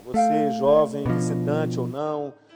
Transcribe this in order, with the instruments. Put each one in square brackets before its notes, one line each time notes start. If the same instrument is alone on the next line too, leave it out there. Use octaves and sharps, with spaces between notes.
[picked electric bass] A3 [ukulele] A4 F5 G5
[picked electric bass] B2 F3 [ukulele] D4 C#5 D#5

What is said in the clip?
Você, jovem, visitante ou não,